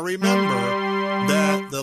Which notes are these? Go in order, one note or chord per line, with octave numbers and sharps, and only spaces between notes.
G3 C6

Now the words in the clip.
remember that the